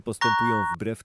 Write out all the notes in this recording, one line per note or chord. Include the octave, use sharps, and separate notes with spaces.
A#5 C#6 F#6 A#6